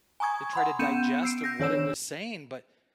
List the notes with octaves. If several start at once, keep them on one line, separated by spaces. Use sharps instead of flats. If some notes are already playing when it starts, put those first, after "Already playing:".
G#5 A#5 C#6 D#6 G#6
F#5 B5 C6
B3 C#4 G6 C#7 D#7 E7
E6 C7 D7
G6 A#6
D#3 D4 C#5 E6 E7